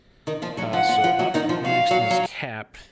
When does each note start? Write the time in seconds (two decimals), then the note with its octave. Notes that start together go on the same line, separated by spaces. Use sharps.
0.27 D#3 D#4
0.42 F3 F4
0.57 F#3 F#4
0.73 F3 F4 F#5
0.89 F3 F4
1.04 F3 F4
1.19 F#3 F#4
1.34 D#3 D#4
1.49 F3 F4
1.65 F#4 F5
1.91 F#3 F#4
2.11 F#3